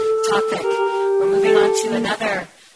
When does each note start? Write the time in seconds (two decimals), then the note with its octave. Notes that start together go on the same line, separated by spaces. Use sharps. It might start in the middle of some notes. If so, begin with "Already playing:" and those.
Already playing: A4
0.62 G4 A#4
0.77 G4
0.91 G4
1.46 A4
1.87 A#3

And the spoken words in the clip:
topic. We're moving on to another